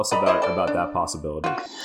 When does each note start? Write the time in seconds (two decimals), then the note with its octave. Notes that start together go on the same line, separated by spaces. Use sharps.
0.11 D5 D#5 A#5 B5
0.26 E4 C5 C#5 D#5
0.42 A4 D5
0.67 D4
1.44 F4 F#4